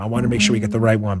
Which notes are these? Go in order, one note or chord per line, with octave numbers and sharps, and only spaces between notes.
A3
G3
C4
G#3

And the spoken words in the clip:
I want to make sure we get the right one.